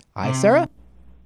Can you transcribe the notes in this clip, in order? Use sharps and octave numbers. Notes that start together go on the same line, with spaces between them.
C3 C4